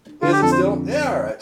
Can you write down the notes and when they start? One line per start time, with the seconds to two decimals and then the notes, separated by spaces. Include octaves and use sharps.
0.22 D3 F4
0.32 G4
0.42 F2 A4
0.52 C5